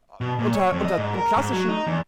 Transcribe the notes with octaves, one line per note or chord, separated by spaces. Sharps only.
B2
A#2
C#5
F2
D#5
G#2
A#4
G#2
F#3
D#4
E2